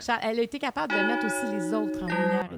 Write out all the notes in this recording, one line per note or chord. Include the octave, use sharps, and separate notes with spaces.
D#4 F#4 C#5
G3 E4 A#6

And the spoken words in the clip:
Charles- elle a été capable de mettre aussi les autres en lumière, Ouais.